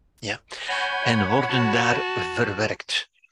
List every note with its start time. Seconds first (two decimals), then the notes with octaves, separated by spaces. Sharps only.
0.69 C#5 F#5 G#5 B5 G6
1.46 F#4 A5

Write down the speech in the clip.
Ja, en worden daar verwerkt.